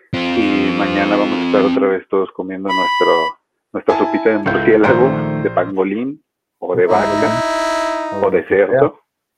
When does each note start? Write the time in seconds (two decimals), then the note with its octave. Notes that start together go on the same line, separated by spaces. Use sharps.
0.13 C4 F4
2.69 B5
3.89 E4 G#5 A5
4.46 C#2 E4 A4 G6
4.84 A#1 D#3 A3 C5 A#5
6.87 D#4 E4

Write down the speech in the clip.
y mañana vamos a estar otra vez todos comiendo nuestro, nuestra sopita de murciélago, de pangolín o de vaca o de cerdo.